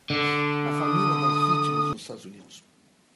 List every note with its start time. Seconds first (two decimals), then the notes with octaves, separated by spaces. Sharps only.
0.10 D3
0.81 D#6